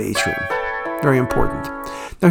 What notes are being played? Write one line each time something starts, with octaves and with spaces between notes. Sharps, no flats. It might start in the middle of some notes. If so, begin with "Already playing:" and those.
C#5 E5 G5
A4 B4 A5
E4
C#4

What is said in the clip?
atrium. Very important. Now,